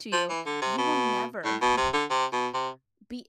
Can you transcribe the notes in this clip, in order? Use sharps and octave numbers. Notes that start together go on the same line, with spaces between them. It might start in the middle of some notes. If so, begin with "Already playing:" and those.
F3
E3
D3
C3
B2
A2
B2
C3
D3
C3
B2
C3